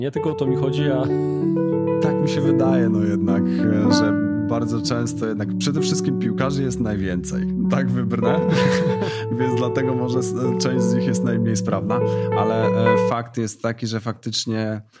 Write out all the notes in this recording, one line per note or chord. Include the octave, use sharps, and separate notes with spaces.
F#2 A4
D3 F#4
F#2 D4
D3 F#4
F#3 E4
B4
A2 A4
B4
F#3 A4
A2
E4
F#3
F#2
F#3 B3
F#2 D4
B3
E3 D4
F#2
F#2
E3
A2
F#3
F#3 F#4
F#3
D2
D2
D2
F#3
F#3
F#2
B4
F#2 A4
F#3 B4
A2 A4
A2
A4
E3 F#4
A2 A4
F#3 F#4
F#3 A4
F#3 B4
F#3
A2
E3
B4
A2 A4
A2 A4
F#3 B4
B4
A4